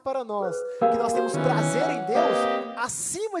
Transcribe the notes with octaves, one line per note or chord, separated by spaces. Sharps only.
G#4 B4 C5
A#3 G4 G#4 A#4 C5 F5
F#4 C5
D#3 E3 B3 C#4
F#5
A#3 C4 G4 B4 C#5 D#5 F5